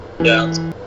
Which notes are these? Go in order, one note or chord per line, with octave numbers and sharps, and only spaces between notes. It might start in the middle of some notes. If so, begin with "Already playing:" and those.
E3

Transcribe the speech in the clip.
这样子，